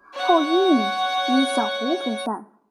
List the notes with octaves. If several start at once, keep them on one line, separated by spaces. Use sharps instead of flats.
C#5 F#5